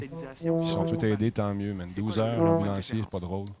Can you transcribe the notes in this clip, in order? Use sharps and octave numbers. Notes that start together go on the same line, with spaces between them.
E3
E3
E3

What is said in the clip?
Si, Si on peut t'aider, tant mieux, man. C'est 12 quoi le- heures, de ambulancier, c'est pas drôle.